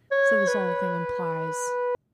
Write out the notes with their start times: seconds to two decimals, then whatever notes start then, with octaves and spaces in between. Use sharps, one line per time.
0.11 C#5
0.48 B4